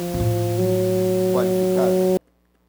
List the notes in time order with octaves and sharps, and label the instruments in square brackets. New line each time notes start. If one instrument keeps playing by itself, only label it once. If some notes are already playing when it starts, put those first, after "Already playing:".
Already playing: [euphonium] F3
[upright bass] A#2
A2
[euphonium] F#3